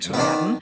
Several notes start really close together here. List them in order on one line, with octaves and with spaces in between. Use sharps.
B3 D#3 D4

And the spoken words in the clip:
zu werden.